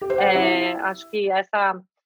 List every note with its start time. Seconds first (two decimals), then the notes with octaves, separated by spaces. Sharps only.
0.01 G4
0.10 C5
0.18 F#5
0.27 G4
0.35 E4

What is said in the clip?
É, acho que essa